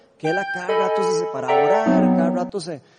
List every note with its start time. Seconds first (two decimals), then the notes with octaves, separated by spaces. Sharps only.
0.24 G5 G6
0.68 A4 D#5 G#5 B5
1.48 A4 D5 E5 F#5 G5 A#5
1.86 F#3 B3 C4 D#4